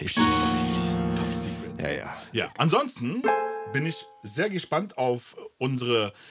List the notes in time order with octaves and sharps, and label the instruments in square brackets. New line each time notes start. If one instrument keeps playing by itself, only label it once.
[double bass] D#2 A2 [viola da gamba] F3 [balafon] A#3 D#4 A#5 [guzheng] F#4 C#5
[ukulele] A4 C5 G#5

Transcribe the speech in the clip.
Ich bin vorsichtig. Top Secret. Ja, ja. Ja, ansonsten bin ich sehr gespannt auf unsere